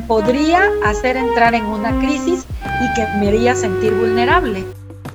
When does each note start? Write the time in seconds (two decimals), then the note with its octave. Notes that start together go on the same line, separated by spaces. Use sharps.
0.17 D#4
0.54 G#4
1.17 A#4
1.71 C4
2.64 G5
3.27 F#4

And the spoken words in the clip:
podría hacer entrar en una crisis y que me haría sentir vulnerable.